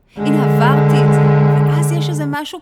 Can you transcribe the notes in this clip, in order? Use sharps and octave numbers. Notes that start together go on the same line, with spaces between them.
D3 G#3